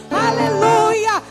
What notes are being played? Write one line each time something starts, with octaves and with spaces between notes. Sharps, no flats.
D4
D3 C4
D3 D4
D#3 F4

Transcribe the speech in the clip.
Aleluia!